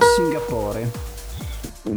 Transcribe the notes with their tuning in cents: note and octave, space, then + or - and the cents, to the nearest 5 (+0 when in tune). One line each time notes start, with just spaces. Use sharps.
A#4 +45